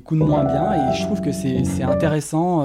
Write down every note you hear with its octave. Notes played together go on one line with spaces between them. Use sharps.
D2 C#3 E3 G3 B4
D5
E5
F#5
G5
F#5
G5
F#5
F#2 E3 G3 E5
F#1 E2 C#3
D5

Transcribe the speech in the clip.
coups de moins bien. Et je trouve que c'est intéressant